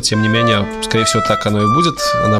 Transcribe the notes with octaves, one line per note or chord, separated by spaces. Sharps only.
C5
D5
A3
E5
D6
D5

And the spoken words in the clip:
тем не менее, скорее всего, так оно и будет. Она